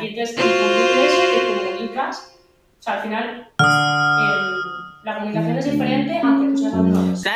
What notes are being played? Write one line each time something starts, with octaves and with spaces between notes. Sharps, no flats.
F4 F#4 C5
D3 D#6 F6
E3
D2
C#4
F#2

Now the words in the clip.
Y entonces, en función de eso, te comunicas. O sea, al final, em, la comunicación es diferente, aunque tú seas la misma persona.